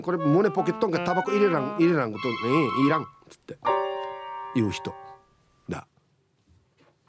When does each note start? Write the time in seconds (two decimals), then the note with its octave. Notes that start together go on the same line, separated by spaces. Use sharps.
0.19 C#5
0.42 G4
0.57 A3
0.92 F3
1.08 F#5
1.25 C4
1.54 G#3
1.81 C#4
2.14 C6 C#6 E6
3.65 G4 C#5 D5 A#5 C6 D6